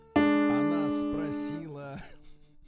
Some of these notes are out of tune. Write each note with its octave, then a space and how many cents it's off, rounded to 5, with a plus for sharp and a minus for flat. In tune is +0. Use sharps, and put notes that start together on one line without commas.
G#3 +5 D4 +0